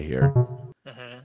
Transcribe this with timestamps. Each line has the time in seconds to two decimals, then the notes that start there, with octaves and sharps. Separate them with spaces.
0.21 C#3
0.35 B2